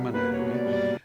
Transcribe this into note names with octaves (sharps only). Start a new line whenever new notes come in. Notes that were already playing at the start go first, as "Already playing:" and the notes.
Already playing: C2 B2 G3
A#3 B4
C#5
B2
D5
G3
D5